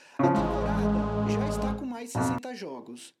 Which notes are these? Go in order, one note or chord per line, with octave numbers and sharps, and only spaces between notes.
C#3 F3
A1 G#3
B1 F2